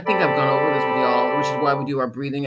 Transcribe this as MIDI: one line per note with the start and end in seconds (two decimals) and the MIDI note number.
0.07 1.85 55
0.07 1.85 60
0.07 1.85 69
0.07 1.85 74
0.07 1.85 81
0.07 1.85 83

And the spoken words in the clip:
think I've gone over this with y'all, which is why we do our breathing